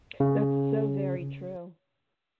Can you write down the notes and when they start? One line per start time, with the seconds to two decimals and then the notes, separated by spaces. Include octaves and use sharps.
0.20 C#3